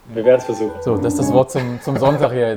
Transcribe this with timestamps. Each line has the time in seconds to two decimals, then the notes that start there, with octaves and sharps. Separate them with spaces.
0.24 A5
0.40 G5
0.68 B4
0.87 F#2 A#3 D4
1.18 C#3 G#3 C#5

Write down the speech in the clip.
Wir werden es versuchen. So, das ist das Wort zum, zum Sonntag hier.